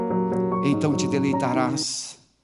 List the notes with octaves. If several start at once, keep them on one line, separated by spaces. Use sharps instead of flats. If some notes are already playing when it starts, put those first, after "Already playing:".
Already playing: F#3 A#3
F#3
F#3
F#3 C#6
G#2
F#3
F#3
C#4 A#5
D#3